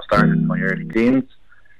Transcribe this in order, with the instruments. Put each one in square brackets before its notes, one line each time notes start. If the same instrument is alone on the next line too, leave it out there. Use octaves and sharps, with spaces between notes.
[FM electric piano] E3 G3 A#3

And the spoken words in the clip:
I started in my early teens.